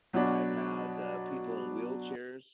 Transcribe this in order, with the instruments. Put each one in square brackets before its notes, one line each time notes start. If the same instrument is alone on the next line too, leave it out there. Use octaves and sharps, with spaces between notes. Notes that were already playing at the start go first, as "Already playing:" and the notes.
[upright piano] B2 F#3 B3 D4